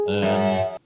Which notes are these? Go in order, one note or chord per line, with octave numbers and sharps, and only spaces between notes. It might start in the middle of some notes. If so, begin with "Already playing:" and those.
Already playing: G#4
F#2